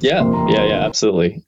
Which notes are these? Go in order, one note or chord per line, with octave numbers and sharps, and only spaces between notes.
G1 F2 C3 F3 A#3 C6
A#5
C6
D#3